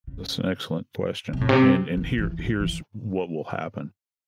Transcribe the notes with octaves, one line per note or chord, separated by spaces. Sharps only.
C#3
C3
A2
C3
D#3
E3
D#3
E3